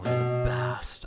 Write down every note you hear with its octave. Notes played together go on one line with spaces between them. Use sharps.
B2